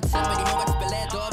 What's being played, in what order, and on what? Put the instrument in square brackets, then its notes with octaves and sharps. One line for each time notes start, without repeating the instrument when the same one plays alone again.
[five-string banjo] D#3 G#3 [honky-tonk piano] G5 A#5
[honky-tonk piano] G#5 C6
G5 A#5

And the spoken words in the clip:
특별히 뭔가 특별해도